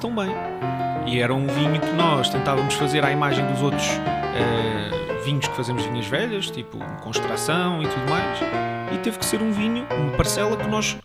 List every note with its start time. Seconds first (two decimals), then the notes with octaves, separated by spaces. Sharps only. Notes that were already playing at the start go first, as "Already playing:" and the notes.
Already playing: F1
0.27 F2 A4
0.36 F4
0.45 F#4
0.61 C3 F4
0.79 F4
0.96 D#3
1.30 F1
1.49 C#4
1.56 D4
1.65 D3 D#4
1.82 D#4
1.99 G3 E4
2.17 F4
2.34 D2 G4
2.57 G#4
2.68 D2
2.80 F#4
3.02 D3 F#4
3.31 E4
3.37 G3 F4
3.72 D2 D4
3.89 D#4
4.06 D2 F4
4.23 G4
4.40 G2 G#4
4.57 A4
4.75 E3
4.92 B4
5.09 A3 C5
5.43 G1 A#4
5.70 A#4
5.78 G2 A4
6.13 E3
6.47 A3
6.81 G1
7.15 A#2 G#4
7.24 G4
7.34 G#4
7.50 F#3
7.84 A#1 G4
8.07 G4
8.18 A#1
8.41 E4
8.52 A#2 F4
8.87 F#3
9.21 A#1
9.56 A#1
9.90 B2 B4
10.13 C5
10.26 G#3
10.36 C5
10.59 C#2 C5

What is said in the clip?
tão bem. E era um vinho que nós tentávamos fazer à imagem dos outros uh, vinhos que fazemos vinhas velhas, tipo com extração e tudo mais, e teve que ser um vinho, uma parcela que nós